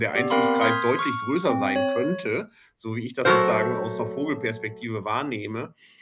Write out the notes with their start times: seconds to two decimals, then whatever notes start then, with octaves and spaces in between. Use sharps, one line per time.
0.13 B3 G4 D5
0.30 C4 A#4 F5 B5 C6
0.61 C6 D#6 F6 G6 G#6 B6
0.99 C#6 F6
1.49 C4
1.76 C#5
3.25 F#3 A3 F#4 A4 A#4 C5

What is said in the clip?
der Einzugskreis deutlich größer sein könnte, so wie ich das sozusagen aus einer Vogelperspektive wahrnehme.